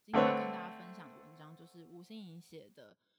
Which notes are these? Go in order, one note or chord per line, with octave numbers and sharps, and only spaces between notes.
D3 A3 C4 B4 C#5